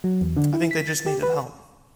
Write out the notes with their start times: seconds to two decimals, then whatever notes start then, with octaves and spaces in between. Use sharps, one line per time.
0.04 F#3
0.21 E2
0.37 D3
0.53 E4
0.71 B6
0.87 A6
1.06 G4
1.23 B4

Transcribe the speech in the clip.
I think they just needed help.